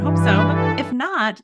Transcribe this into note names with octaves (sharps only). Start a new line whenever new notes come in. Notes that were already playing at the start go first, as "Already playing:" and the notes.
Already playing: G2 E3
B4
A4